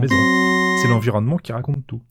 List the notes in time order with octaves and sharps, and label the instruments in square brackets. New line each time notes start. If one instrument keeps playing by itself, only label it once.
[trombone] F#3 [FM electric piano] C4 [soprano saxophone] C6 [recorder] A#6